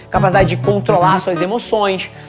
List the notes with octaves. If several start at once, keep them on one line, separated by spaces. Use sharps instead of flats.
C#3 G#3
C#3
B2 D#3
C#3
D#3
D#3
F#3
D#4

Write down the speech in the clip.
capacidade de controlar suas emoções.